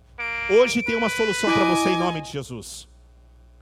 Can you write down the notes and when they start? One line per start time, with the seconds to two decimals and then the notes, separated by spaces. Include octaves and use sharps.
0.19 A#3 D7
0.88 B4
1.47 E4 D#5 G#5 D6